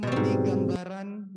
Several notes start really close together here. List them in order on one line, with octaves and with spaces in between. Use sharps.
B2 G3 C4 G#2